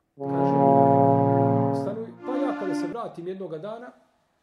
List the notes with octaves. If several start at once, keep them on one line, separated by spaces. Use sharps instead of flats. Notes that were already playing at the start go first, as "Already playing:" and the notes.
A#2 C#3 F3
D4 F4